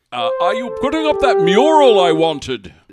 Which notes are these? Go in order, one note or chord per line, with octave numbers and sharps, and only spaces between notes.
C5
A4
G4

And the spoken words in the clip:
Uh, are you putting up that mural I wanted?